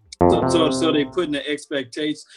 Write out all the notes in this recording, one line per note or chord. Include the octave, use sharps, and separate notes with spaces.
F2
A#2
C3